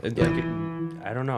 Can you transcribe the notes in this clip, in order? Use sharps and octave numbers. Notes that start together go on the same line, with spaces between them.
E3